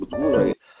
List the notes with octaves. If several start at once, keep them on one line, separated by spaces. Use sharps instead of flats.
D5
C#5
D3 G3 B3 B4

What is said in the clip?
dłużej